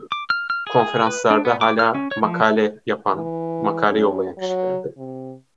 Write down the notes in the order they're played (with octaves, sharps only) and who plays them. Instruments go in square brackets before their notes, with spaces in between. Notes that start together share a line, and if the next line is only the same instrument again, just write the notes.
[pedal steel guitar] D6
F6
F6
G#4
B4
D4
B3
D6
F6
C#4
C#5
F3
[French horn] E3
F#2
F#3
C3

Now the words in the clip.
konferanslarda hala makale yapan, makale yollayan kişilerdi.